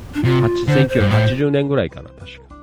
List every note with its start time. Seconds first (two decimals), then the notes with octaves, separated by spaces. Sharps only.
0.15 D4
0.24 C3 F4
0.68 D3 C5
0.89 C5
1.00 G2
1.10 A2 C5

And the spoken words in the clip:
1980年ぐらいかな、確か。